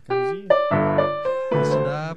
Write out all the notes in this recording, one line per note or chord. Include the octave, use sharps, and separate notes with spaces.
G4
D5
G1 G2 D3 E5
D5
C5
E1 D2 D3 A3 B4
C5